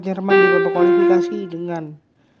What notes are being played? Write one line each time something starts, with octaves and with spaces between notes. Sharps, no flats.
G4
F4